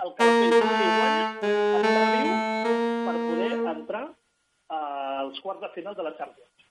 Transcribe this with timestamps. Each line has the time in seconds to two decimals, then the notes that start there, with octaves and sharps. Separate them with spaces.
0.20 A#3
0.51 A#3
0.61 A3
1.42 G#3
1.83 A3
2.24 A3
2.64 A#3